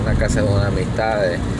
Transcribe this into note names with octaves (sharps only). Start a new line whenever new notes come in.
D#1
C4
G#2
C#3
E3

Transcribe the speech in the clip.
una casa de una amistades.